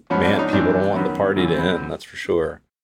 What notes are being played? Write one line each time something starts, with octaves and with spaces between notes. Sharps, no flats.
G#2 F3 B3 C#4
C4 D4
C#4 D#4
G2 E3 C4 D4
F#2 D#3 B3 C#4
F#2 C#3 E3
C4
B3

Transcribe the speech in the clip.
Man, people don't want the party to end, that's for sure.